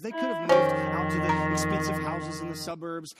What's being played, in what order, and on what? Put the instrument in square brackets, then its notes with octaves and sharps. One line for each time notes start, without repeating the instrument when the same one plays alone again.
[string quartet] E4
[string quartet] F2 D#3 [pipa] C#4 G4 [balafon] C5
[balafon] A#5